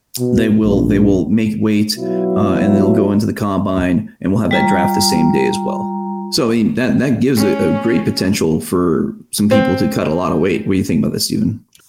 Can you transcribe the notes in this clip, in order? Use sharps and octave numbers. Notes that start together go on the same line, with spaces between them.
B2
A#1
B2 F#3 E4 F4
G3 F4 A#5
C#4
C4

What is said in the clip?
they will they will make weight, uh, and they'll go into the combine, and we'll have that draft the same day as well. So I mean, that that gives a, a great potential for some people to cut a lot of weight. What do you think about this, Stephen?